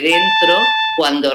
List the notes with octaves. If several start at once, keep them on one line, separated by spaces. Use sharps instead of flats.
A5